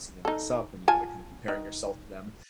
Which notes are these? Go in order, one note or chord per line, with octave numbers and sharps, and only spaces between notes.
D#4 A4
F4 G#5 A5
D#3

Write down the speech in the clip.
seeing them mess up and you know they're kind of comparing yourself to them.